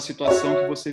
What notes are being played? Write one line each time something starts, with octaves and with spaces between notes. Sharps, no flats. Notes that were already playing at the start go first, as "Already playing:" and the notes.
F#4 C#5 E5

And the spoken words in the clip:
situação que você